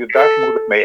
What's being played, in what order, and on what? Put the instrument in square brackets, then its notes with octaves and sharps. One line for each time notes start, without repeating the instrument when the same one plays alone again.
[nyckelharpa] A4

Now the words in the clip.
het daar vermoedelijk mee